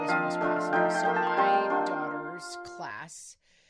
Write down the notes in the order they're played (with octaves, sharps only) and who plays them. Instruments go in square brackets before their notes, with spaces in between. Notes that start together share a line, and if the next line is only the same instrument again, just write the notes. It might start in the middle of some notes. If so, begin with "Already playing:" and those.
Already playing: [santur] A#3 D4 D#5
F3 C4 F4 F5
A3 D4 F4
F3 A3 D#4 G5
G5
A#3 F4 G5
A5
C6
G3 C4 F4 C6
G5
A#3 D4 F4